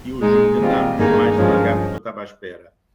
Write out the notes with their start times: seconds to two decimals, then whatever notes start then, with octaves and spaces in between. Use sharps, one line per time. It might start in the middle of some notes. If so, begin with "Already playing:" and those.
0.21 A#2 G#3 D#4 G#4
0.60 D#3 G3 C4 F4
0.98 G2 D#3 A#3 D#4 G#4
1.37 G2 F3 G#3 C#4